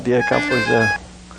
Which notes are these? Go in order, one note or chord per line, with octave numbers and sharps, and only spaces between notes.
G#5
D4
C5
G#5
G#5